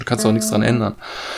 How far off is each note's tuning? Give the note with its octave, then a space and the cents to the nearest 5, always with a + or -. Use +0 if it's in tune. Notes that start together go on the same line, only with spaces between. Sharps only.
A3 -20